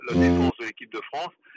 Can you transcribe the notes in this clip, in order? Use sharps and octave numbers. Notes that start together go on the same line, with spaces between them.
F2